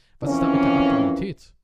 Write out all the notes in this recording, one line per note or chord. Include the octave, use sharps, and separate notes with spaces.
F2 E3 A#3 C#4